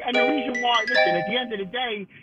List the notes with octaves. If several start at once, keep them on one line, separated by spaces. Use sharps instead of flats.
G#4 B4 D#5 G5 D7
B6
B6
G#6
C5 D#5 G5 A6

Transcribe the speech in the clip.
And the reason why, listen, at the end of the day,